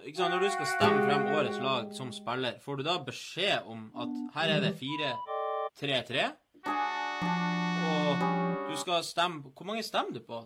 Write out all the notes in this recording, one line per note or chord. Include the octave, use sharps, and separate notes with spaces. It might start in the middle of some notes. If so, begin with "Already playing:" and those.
F#4 F5 G5
G#3 G4
B3 D4
D#3 E3 G3 G#3 G4
B5
A4 D5 D#5 G5 C6 D6
D4 F#4 G#4 G#5
F3 D4 A5
G3 C#4 G#4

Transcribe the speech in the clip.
sant, når du skal stemme frem årets lag som spiller? Får du da beskjed om at her er det 4-3-3, og du skal stemme Hvor mange stemmer du på?